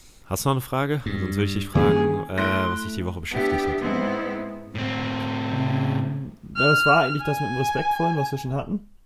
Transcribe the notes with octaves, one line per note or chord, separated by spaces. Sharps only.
G2
D#3 A#3 C#4 G#4
A3 E4 C6 F#6 A#6 D7
B3 D4 E4 G4
G#2 G#3 B3 C4 E4
A2 C4
F6
G#5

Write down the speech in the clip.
Hast du noch eine Frage? Sonst würde ich dich fragen, äh, was dich die Woche beschäftigt hat. Ähm, ja, das war eigentlich das mit dem Respektvollen, was wir schon hatten.